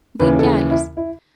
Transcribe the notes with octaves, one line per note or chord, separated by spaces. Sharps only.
D#2 C#3 E3 B4
A4
G#4
E4
E4